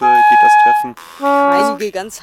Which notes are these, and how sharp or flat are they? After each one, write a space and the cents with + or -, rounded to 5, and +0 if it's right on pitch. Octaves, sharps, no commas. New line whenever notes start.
G#5 +20
C#4 +30